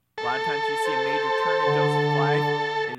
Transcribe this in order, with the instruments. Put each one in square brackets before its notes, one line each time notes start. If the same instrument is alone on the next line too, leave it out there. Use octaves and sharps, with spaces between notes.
[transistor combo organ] A4
[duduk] C5
D3